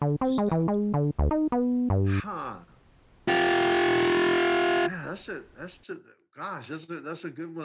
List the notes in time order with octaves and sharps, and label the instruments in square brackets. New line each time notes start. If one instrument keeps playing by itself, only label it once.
[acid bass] D3
C4
G#3
E3
G#3
D3
D2
D#4
B3
G2
[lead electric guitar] F4 G4